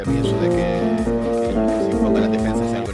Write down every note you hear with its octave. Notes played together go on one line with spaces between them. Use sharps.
A#2 C#3
A2 G3
A#2 F3
F3
A3
A#2 A#3
A#3
G2
A2 A3
A3
G3
A#3
A3
G3
A3
A2
A#2 A#3